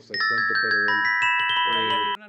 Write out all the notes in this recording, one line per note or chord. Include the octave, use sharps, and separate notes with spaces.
A#6
E6 A6
G#6
G6
G#6
B5 A#6
B6
B5 E7
F#7
G7
B5 F#7
G7
B5 F#7